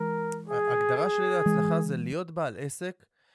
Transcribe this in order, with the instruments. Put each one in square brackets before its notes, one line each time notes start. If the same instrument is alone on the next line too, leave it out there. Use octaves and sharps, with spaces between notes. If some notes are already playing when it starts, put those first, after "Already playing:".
Already playing: [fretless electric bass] E3 G#3 [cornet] A#4
[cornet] G#4
G#4
[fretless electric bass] E3 G#3